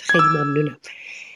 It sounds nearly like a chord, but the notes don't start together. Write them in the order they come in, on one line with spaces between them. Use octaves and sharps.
G#6 D6 E6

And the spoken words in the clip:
خیلی ممنونم.